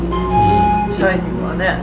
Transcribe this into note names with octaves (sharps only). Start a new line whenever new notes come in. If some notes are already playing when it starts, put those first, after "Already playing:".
Already playing: F3
F#2 C6
G#5
G#3
G#3
F#3